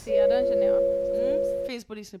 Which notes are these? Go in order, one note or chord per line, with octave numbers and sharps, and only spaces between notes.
G#3 B4 C#5
F4
F4
G#3
G#3